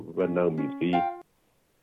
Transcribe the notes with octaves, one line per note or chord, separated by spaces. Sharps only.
C#4
C#4
F4 F5 G5